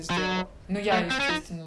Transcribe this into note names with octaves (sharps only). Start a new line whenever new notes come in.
F3
F#3
A3
C4
C#4
D#4